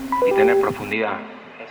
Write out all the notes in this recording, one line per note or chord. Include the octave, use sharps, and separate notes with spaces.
B5
B4
G4